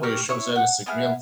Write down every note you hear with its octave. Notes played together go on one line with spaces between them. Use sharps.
G4 A#4 C#6 F6
E4 C#5 C#6
F#5
B3 E4 G#4 F5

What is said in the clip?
вы еще взяли сегмент